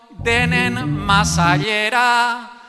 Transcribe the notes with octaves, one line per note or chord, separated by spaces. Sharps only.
F#1
E2
F#3
A#2
D3
F#1
E2
D#2
E2
D3